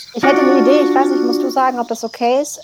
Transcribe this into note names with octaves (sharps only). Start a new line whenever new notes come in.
D4 F4 F#4 D5 F#5